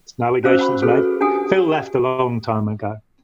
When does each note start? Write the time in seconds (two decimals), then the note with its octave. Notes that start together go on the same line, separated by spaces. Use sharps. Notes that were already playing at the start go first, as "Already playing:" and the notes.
0.44 C#4 F#4 C5 F5 D6 E6
0.59 F#5 B5 C#6
0.82 F#4 G#4 A4 B4
1.21 D4 G4 F#5 G#5 D#6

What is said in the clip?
It's an allegation that was made. Phil left a long time ago.